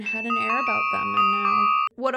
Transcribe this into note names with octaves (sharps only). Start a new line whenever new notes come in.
E7
D#6
C#6
D7
D#6
D6